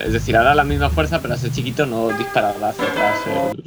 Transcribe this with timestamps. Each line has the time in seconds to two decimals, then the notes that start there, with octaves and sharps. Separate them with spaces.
0.06 G#1 B2
0.31 C2
0.69 G#1 D#2
0.91 A#3 C#4
1.29 B2 D3
1.57 F#3
2.09 G4
2.79 A#3 C#4 C5
2.96 D#4 E4 B4
3.25 C#3 F3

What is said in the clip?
Es decir, hará la misma fuerza, pero al ser chiquito no disparará hacia atrás el